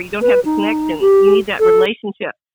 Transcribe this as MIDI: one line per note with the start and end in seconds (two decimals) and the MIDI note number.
0.22 0.40 71
0.45 0.95 63
1.00 1.38 67
1.60 1.83 69